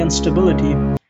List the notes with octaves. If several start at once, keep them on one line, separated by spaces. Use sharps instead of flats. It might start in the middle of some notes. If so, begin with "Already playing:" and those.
Already playing: C#2 C#3
G#3